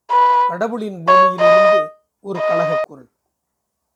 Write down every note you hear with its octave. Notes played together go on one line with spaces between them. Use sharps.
B4
C#5
D#5
D#5